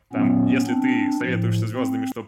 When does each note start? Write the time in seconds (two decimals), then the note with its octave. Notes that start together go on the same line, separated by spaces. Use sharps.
0.13 A#2 F#3 B3 C#4
0.67 C4 D4
1.22 A2 F3
1.76 C4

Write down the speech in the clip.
там, если ты советуешься звездами, чтобы